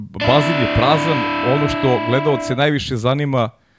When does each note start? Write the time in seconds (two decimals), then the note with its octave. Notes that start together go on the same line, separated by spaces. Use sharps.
0.21 D4 E4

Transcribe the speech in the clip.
bazin je prazan, ono što gledalce najviše zanima,